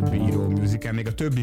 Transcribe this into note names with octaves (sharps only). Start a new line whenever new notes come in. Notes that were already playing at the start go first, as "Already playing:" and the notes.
D3
F2
A2
D3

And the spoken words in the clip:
bíró musical, még a többi